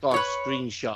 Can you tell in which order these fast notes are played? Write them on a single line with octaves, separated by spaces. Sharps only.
C#6 C#5 B4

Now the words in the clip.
got a screenshot